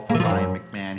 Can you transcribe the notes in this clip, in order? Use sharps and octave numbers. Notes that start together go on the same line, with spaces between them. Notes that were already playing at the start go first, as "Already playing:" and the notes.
A#3
E3
F3
E3
F#2